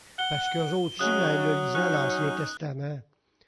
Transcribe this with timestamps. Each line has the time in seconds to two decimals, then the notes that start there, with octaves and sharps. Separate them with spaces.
0.19 F#5 G7
0.99 C#3 F#3 G#3 C#4 D#6 F#6
1.75 C#4 D#4 F#6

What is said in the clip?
Parce qu'eux autres aussi, ils lisaient l'Ancien Testament.